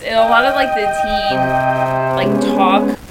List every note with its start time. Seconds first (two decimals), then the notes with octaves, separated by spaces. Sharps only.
0.18 D#5 G5
1.30 C3
2.23 G#3 B3 C#4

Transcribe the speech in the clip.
In a lot of like the teen like talk